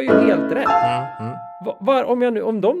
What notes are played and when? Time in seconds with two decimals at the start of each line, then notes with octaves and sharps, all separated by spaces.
0.07 A2 A3 C#4 B4 D#5 F6
0.66 F5 G#5 A5 E6